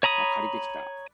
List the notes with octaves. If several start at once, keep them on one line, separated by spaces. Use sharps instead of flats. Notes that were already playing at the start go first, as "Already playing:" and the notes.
C#5 A#5 B5 D#6